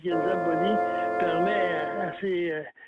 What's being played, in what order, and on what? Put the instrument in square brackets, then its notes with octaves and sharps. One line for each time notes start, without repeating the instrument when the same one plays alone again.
[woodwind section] F2 A2 F4 F5